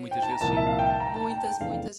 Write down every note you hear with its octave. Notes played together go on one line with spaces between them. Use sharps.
G5
A5
A#5
C2 A#2 F3 A#3 A5
E5
F5
G5
A5
A#5
A5
G5
G5
F1 E2 E3 A3 D4 F5